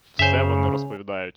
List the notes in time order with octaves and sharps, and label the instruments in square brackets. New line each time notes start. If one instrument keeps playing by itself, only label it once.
[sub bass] F#2 [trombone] C#3 [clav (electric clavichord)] C5 E5 [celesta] C#5 G#5 F7